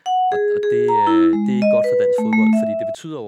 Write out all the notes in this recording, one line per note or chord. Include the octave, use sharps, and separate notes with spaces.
F#5
G#4
G#4
A#5
E4
G#3
D#5
B4
A3
A3
E5